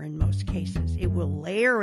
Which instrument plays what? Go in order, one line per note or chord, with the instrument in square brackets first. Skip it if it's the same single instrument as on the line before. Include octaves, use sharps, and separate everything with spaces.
[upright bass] G2
F#2
E2
F#2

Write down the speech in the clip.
in most cases. It will layer